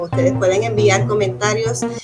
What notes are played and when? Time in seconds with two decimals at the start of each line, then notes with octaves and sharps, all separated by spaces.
0.12 A#2 C4
0.35 A#2
0.56 A#2
0.78 A#2
1.01 B2
1.21 B2
1.44 B2
1.66 B2
1.82 A#3